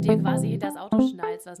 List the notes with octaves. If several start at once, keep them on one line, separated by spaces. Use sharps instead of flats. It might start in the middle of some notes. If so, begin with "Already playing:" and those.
Already playing: C3 E3 G3
A3
C4
D4
A3
C4
A4